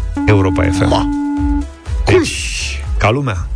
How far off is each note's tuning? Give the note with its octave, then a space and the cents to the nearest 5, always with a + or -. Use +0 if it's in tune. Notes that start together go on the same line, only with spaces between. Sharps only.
D4 -35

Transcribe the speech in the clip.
Europa FM. Ma. Deci, ca lumea.